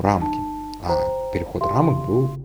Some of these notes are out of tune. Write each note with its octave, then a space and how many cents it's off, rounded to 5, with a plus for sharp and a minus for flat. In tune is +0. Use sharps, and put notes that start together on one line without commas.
D#4 -40 A5 +0
C5 +0 G5 +0 A#5 +0
G4 +0 F5 -45 C6 +0